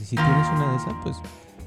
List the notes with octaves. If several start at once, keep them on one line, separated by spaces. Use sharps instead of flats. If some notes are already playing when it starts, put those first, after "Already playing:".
D#3 A#3 F4